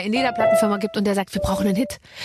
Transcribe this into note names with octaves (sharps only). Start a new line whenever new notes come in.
F5
E5
D5